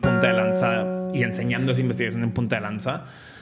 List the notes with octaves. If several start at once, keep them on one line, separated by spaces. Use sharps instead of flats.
F#3 F6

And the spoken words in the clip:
punta de lanza y enseñando esa investigación en punta de lanza